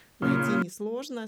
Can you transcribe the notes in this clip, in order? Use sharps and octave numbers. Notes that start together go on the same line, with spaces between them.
A#2 C#3